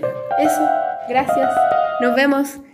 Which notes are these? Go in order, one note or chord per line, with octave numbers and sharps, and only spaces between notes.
C5 D5
F5 G5
E5 F#5
D#5 F5
E5 F#5
E5 F#5
D#5 F5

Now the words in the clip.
Eso. Gracias. Nos vemos.